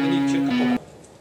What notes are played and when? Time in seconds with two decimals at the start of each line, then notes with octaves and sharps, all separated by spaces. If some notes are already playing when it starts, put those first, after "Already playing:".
Already playing: C#3
0.51 B2